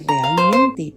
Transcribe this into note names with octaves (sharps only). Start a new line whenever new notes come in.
A#5
F5
C5
C5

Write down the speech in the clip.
realmente